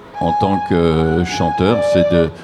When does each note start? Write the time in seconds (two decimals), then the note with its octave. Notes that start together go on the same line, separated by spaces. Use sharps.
0.15 G#5
0.92 F#5
1.30 G#5
1.69 D5